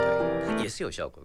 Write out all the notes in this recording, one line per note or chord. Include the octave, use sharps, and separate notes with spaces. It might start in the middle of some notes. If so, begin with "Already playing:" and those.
Already playing: F2 C3 A#4 D5
E3
A3